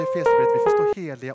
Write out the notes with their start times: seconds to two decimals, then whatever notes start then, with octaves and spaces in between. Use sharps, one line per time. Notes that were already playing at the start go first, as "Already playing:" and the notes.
Already playing: C5
0.26 A#4
0.66 G#4